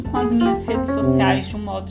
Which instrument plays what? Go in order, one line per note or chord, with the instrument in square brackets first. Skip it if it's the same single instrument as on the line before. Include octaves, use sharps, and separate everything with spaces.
[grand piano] G#4
F4
G4
A#3
C4
C#4
[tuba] C3